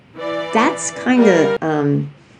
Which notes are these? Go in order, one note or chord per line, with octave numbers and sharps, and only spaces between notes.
E3 D5
G3 A#4 F5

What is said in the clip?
That's kind of, um,